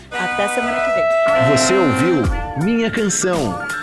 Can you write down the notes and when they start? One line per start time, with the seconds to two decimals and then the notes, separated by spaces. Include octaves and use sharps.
0.12 B3 D#4 B4
0.56 E5
1.35 F3 F#3 C4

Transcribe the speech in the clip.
Até semana que vem. Você ouviu Minha Canção,